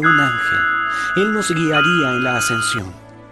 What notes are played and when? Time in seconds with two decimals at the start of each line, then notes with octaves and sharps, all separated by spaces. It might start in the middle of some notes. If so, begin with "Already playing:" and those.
0.02 D#6 E6 F#6 G#6 C7
1.73 D#6 F6 D#7 F#7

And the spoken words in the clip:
un ángel. Él nos guiaría en la ascensión.